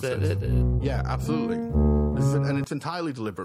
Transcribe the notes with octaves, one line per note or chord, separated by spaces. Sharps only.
G2
B1
C2
A#3
D2
C#3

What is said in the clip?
They're- they're- Yeah, absolutely. This is an, and it's entirely deliberate.